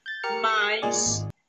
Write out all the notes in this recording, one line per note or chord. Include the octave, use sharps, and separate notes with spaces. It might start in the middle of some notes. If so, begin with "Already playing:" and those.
G6 A6
G4 A#4 F6 C#7
C#7
A#2 G#3 G#4 D5
G#1